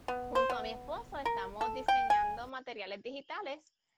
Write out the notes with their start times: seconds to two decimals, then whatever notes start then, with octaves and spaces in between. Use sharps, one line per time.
0.08 B3
0.35 C5
0.50 B3
1.25 A#4
1.61 A4
1.88 G5
2.10 G#5